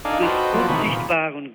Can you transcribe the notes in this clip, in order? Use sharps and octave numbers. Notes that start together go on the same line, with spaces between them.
D4 D#4 A4 D5 F5 G#5
F#4 A4 B4 C5 D#5 G5
F3 F#3 B3 A4 D5
C3 D#3 E3 G#4 B5 C#6
A#2